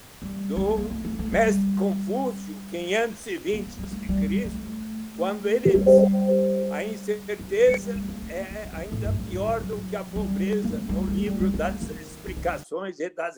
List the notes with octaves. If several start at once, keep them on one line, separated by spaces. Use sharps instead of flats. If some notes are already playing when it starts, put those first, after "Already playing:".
G3
G3
A3
A#3
A3
A3
A3
G3
A#3
A3
G3
A3
G3
G3
A3
G3
F#3
G3
A3
A#3
A3
A#3
A#3
G3
F#3
D#3
A2
G2
G2
A2
D3
F#3
G3
A#3
A3
G3
A3
G3
G3
A3
A#3
D#3
D#3
D3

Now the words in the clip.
do mestre Confúcio, 520 a.C., quando ele disse a incerteza é ainda pior do que a pobreza, no livro das explicações e das